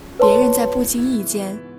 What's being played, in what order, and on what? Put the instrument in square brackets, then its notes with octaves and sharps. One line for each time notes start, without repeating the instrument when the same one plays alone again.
[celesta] B4 C#5 A5 C6